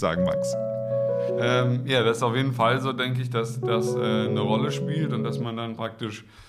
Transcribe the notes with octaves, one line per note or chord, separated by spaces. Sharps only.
B2 C#5
F#3
A3 E5
B2
B2 C#5
F#3 B4
A3 F#4
B2 C#4
B2
F#3
A3
B2
B2
F#3
A3
B2
C#3
A3
C#3
F#4
A3
C#3 B4
A3
C#3
A3
C#3
F#3
A3
C#3